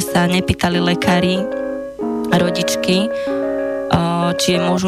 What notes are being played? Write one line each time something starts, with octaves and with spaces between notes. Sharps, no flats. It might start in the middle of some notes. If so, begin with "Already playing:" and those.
Already playing: C#4 F4 G#4
C#5
C4 D#4 G#4
C#5
C5
C#5
A#3 D#4 G#4
C#5
D#5
C#5
C#5
C#5
C#4 G4 C#5
D#5
C#5
C#5
C#5
C4 G4 D#5